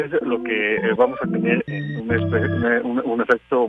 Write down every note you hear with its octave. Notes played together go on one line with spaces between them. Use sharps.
B3 F4
F#3 G3 B4 A5 G#6
C#5 D5 D6
F3 G3 A#3 E4
D3 A#6
G2 E3 E4 D5 G#6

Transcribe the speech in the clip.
es lo que eh, vamos a tener en un, efecto